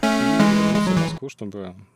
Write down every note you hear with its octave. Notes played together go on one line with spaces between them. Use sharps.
A3 C#4
E3 G#3
G#3
F#3
E3